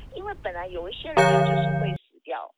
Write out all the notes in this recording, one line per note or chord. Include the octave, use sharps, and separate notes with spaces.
D3 F3 C#5 F5 G6 C#7